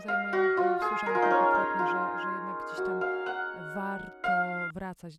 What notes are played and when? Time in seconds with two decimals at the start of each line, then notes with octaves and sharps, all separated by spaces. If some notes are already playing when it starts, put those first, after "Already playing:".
Already playing: D#5
0.08 F5
0.33 F#4
0.57 F4
0.82 G#4
1.06 A#4
1.15 F4
1.22 D#4
1.31 C#4
1.55 D#4
1.79 F4
2.77 F#4
3.01 F5
3.26 F#5
4.24 F5